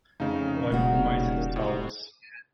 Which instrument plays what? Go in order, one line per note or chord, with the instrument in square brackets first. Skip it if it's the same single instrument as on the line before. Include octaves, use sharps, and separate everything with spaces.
[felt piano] F2 A3 F5 [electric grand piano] C#3 D#4
[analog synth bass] E1 [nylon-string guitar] G3 F#4 [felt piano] A#3
[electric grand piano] A2 [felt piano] C3